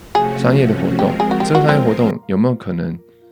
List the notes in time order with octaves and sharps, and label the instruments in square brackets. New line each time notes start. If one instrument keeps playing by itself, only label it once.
[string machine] C3 F3 A3 C#4 F#4 [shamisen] G#4
[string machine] F3 G#3 C4 F4 A#4 [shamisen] G4
[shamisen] G#4
F#4
G4
F#4
C4